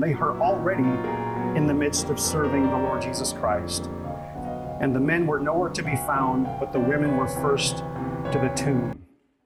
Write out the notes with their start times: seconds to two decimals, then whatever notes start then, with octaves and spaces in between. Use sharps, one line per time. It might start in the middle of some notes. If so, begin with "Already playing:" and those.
Already playing: A#2 F#3 B3 D#4
0.14 F#3 B3
0.35 E4
0.43 A#2 C#4 D#4
0.74 F#3 B3
0.84 D#4 F4
1.04 A#2 G#4 A#4
1.34 F#3 B3
1.64 F2
1.94 D3 G3 A#3
2.24 F2 A4 B4
2.44 A#4 C5
2.54 D3 G3 A#3
2.64 C5 D5
2.84 F2 C#5 D#5
3.14 D3 G3 A#3
3.44 F2
3.74 D3 G3 A#3
4.04 D2 D#5 F5
4.34 D3 F#3 B3 F#5
4.45 D#5 F5
4.64 D2 D#5 F5
4.95 D3 F#3 B3
5.25 D2
5.55 D3 F#3 B3
5.84 D2 E5 F#5
6.15 D3 F#3 B3 E5 F#5
6.45 D2 F5 G5
6.75 C3 E3 C5 D5
7.05 D2 B4 C#5
7.36 C3 E3
7.65 D2
7.96 C3 E3
8.25 D2 B4 C#5
8.55 C3 E3